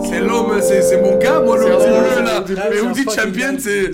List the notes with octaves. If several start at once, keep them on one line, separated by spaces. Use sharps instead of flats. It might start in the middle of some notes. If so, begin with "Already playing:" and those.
Already playing: A#2 G3 A#3 D4
G4 A#4
D2 C3 F3 C4 A4 C5
C3 G3 A#3 D4